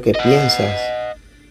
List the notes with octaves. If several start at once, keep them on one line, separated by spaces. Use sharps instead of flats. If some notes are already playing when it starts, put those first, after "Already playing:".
D#5 F#5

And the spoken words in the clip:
que piensas